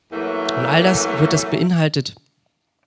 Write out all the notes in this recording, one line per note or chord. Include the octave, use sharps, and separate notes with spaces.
E2 E3 F#3 A3 A#3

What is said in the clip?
Und all das wird das beinhaltet.